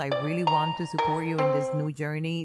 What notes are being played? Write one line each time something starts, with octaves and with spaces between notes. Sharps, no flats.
D5
A#5
A#4
C4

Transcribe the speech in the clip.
I really want to support you in this new journey.